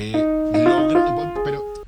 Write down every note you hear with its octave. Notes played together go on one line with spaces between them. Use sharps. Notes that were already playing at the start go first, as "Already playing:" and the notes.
D#4
D#4
F4
D#4
F4
G#4